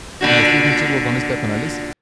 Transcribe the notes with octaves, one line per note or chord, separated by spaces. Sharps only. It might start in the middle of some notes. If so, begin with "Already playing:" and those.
A#2 D3 F#4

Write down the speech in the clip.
Y estos muchos botones peatonales